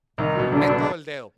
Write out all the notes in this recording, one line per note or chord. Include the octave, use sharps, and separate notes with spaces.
C2 D#3 D#4
B2 F#3
C2 D3 D4
B2 F#3